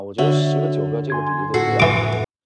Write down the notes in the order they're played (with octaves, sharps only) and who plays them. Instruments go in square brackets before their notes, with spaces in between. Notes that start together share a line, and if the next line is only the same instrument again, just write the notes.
[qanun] D3 [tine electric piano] F#4 C#5 E5
[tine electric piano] G#5 C6 G#6
[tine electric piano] A2 A4 C7 [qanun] F#4
[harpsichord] E3 D6